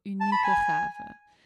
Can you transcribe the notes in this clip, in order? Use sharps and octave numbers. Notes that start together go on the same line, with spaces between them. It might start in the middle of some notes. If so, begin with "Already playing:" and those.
A5
B5
G#5